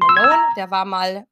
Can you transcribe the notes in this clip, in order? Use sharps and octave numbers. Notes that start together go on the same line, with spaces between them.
C6
E6
G#6
E6
A#5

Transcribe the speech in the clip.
Malone, der war mal